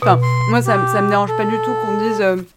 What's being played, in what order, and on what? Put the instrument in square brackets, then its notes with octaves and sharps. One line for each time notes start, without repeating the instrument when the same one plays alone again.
[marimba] B2
[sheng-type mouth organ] C6
G4
A4